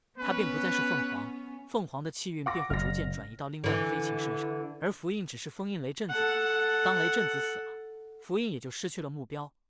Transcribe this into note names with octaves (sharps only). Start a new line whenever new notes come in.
B3 C#4 B4
F#5 D6 A#6
F#1 F6 A#6
D3 E3
A4 F#5